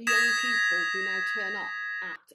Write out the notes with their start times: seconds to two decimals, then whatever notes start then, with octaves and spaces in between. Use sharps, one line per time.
0.07 D#6 G#6 A#6 B6 E7